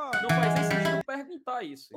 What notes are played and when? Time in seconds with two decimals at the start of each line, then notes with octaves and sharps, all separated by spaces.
0.13 F#5
0.29 E3
0.43 G#3
0.56 G#3
0.70 G3
0.85 E4